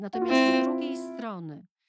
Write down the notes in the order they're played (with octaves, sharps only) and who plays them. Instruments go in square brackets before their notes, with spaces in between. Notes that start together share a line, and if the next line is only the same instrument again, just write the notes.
[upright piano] F#4
F4
[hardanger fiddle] C4 [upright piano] E4
[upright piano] F4